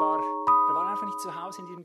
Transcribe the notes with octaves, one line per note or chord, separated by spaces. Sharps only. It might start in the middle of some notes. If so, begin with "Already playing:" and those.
Already playing: D#4 G#4 C#5 A#5 C#6
B5 D#6